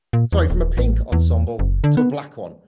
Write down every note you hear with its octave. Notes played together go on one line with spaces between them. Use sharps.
A#2
E2
D#1
A1
E2
F#1
D3
B3